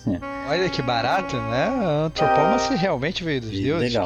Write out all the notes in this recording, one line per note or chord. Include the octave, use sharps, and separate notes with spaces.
C#4
C4 G4 A#4 D#5 G5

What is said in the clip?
Olha que barato, né? A Anthropómacy realmente veio dos deuses, Legal.